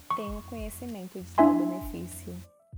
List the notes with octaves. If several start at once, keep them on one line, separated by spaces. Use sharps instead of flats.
C#6
D4 E4 E5 G#5 C6